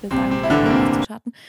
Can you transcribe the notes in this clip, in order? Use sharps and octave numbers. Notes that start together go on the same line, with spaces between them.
A#1 C3 C4
C3 C4
E4
A2 D3 E3 D4
A#3
C3 C4